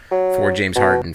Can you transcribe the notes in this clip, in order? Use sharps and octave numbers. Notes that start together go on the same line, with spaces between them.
F#3
B2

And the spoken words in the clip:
for James Harden.